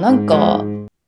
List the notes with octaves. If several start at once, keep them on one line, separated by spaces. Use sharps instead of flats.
G#2
F3 G#3
G#2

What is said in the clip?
なんか、